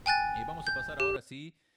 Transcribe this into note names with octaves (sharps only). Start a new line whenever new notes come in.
G5 G#5 F#6 A6
G6
G4